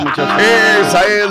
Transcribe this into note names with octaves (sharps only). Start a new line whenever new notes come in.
G3 D#4 F4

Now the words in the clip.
muchachos. Esa es